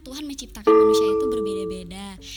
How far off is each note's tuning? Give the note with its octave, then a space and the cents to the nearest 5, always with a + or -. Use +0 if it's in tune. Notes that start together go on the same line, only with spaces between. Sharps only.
E4 -15 A4 -20 D6 +0